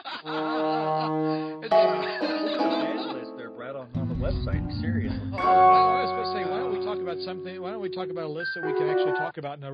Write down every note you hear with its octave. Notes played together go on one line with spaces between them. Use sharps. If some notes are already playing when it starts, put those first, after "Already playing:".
D#3
F#3 F#4 G#4 D#5 E5
G3 D4 D#4
A3 C4 C#4 D#4 E4
A2 E3 B3
F1 B1 B2 C4
F1
E2 B2 F3 D4
G2 A3 A#3
A1 G2 C4
F#2 F#5 C#6
G6
F#4 G#4 B5
F4 F#4 D5
F#5 A5 F#6